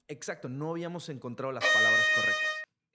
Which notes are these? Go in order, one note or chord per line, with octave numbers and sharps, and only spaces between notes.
D#5